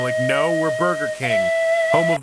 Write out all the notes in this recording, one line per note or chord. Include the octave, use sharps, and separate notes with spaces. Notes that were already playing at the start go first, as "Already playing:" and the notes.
Already playing: D#5
F5
E5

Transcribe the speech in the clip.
like, "No, we're Burger King, home of